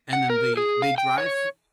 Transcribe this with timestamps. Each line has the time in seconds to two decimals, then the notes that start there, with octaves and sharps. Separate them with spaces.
0.13 F#5
0.30 A#4
0.57 G#4
0.82 F5
0.98 G5
1.18 C#5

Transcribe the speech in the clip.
and then they they drive